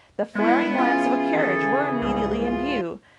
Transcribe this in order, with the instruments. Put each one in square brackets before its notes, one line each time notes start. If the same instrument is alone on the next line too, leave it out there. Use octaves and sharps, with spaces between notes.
[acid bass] G#3 [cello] B3 E4
[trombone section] E3 G#4 [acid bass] C#4 [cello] F4
[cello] D#3 A4
C#3
[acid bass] C2 [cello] G#2
[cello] F4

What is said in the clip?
The flaring lamps of a carriage were immediately in view.